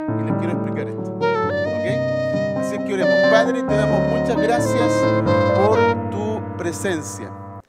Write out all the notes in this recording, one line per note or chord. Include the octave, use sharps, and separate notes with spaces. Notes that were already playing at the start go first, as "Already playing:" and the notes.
Already playing: D#4
A2
G3
A2
A3
F#3
F#3 A#4
A4
G2
D5
A#3 D#5
C3
D4
G3
C4
C4
F#3 D5 D#5
C4
C4
D2 D#5
F#3
C4
D#4 D5
D5
A2
C5
D#4
A2
G2 C5
D4
A#3 A#4 C5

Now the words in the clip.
Y les quiero explicar esto. ¿Ok? Así es que oremos. Padre, te damos muchas gracias por tu presencia.